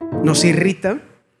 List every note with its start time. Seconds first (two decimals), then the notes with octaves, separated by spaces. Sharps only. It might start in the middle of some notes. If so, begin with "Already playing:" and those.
0.01 E4
0.12 A#2 F3 A3 D#4
0.29 D4
0.37 D#4